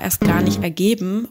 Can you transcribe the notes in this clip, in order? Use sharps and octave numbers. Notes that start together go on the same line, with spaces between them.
G2 D#3 G#3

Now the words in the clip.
erst gar nicht ergeben